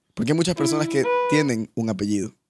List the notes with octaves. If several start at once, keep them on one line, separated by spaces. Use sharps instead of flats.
E4
B4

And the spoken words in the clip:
Porque hay muchas personas que tienen un apellido.